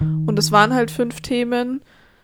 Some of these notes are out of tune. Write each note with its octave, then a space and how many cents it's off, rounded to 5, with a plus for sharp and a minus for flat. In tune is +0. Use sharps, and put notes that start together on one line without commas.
D#3 +15